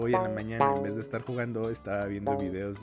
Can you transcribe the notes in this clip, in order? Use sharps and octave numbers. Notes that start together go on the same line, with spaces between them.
F#3
C#3
C#3